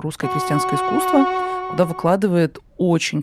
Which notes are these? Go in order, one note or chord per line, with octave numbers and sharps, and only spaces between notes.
F#4 C#6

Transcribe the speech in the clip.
русское крестьянское искусство, куда выкладывает очень